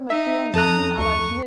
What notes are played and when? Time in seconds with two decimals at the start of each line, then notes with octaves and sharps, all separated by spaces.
0.10 D#4 E5
0.54 F2 A4 A5 A#5 D#6 F#6
0.98 D2 C#6